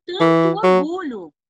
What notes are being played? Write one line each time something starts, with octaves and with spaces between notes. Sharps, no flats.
E3
F#3